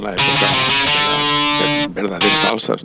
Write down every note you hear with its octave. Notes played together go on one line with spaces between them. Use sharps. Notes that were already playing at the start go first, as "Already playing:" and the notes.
C#3
C#3
C3
C#3
D3
D#3